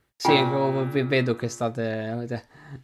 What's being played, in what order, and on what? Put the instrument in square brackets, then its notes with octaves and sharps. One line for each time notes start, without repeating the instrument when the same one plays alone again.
[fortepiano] A#2 C#3 [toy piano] F4 G5 G#5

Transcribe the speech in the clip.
Sì, vedo che state avete